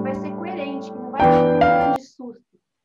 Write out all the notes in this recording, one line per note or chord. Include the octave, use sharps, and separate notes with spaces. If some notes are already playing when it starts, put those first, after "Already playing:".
Already playing: A2 G3 D4
E3 B3 D4 G5
F5